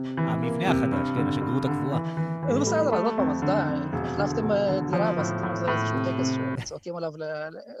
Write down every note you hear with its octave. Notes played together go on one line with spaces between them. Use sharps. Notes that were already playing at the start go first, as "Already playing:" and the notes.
Already playing: C3
E3
A#3
C3
G2
D3
G2
D3
E3
E3
E3
G3
A3
F2
D3
F2
E1
D3
E1
D3
F3
A2
A2
A2
C3
C3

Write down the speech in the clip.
המבנה החדש, כן, השגרירות הקבועה. זה בסדר, אז עוד פעם, אז די, החלפתם אה, דירה ועשיתם על זה איזשהו טקס שצועקים עליו